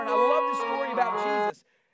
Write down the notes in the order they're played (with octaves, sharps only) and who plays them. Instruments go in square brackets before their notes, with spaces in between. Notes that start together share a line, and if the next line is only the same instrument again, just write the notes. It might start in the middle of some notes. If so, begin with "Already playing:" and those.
Already playing: [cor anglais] C#4
[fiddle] B4
[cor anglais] A#3 [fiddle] A#4
[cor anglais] A#3
F#3
[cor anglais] G#3 [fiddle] G#4